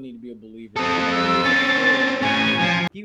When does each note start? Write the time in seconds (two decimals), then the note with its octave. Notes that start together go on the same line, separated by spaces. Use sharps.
0.76 C4 A4 D#6
1.12 E6
1.44 C4 C#4 A6
2.22 A2 C#4 G#5
2.60 F3